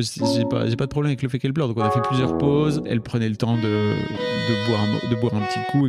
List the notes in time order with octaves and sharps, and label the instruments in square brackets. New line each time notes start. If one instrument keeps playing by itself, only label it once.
[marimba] A#3 C#4 F4 C#5 A5 A#5
[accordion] F#4 G#4 C#5
[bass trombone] E2 [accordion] D#3
[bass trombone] B1
[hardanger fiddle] D#4
B4 D#5
F#4